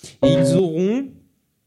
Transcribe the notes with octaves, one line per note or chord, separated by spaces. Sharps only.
C3 C#5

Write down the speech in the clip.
Et ils auront